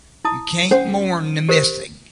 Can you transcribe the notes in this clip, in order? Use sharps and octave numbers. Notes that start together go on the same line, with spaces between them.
E4 A5 D#6
C#4 C5 F#5
G4 A#4 C5